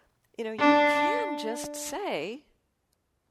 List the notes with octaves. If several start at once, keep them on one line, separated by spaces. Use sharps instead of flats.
D4